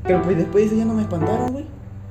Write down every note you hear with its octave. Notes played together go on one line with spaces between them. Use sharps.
F#4
A2 E3 E4 G4
A2 E3 F#4 A4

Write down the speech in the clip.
Pero pues después de eso ya no me espantaron, güey.